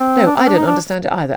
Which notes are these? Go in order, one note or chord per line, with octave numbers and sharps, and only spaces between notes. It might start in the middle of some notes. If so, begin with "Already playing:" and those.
Already playing: C4
D4
C4
D4
D#4
D4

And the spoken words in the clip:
No, I don't understand it either.